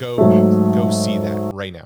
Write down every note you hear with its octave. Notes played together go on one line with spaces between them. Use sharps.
G#2 F#3 A3